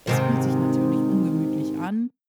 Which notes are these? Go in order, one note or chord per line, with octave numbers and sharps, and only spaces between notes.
G#2 C3 D#3